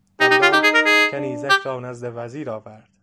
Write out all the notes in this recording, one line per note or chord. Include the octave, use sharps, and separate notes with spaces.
D#4 G4
D#4
F4
D#4 G4
G#4
A#4
G#4
D4
G4